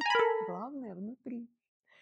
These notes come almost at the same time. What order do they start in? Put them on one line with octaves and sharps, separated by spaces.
A#5 G#5 B5 A#4 A4